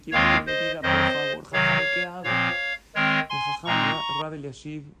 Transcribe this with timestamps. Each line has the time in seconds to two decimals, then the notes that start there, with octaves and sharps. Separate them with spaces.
0.11 D#2 D#3 G#3 C4 F4 C#5 F5
0.47 C5 D#5
0.83 F2 D#3 F#3 C4 C5 D#5
1.53 C3 D#3 F#3 C#5 F5
2.24 A#2 F3 C4 C#5 F5
2.95 D#3 G#3 C4 A#4 C#5
3.30 G#5 C6
3.65 A#2 G#3 C4 D#4 A#5 C#6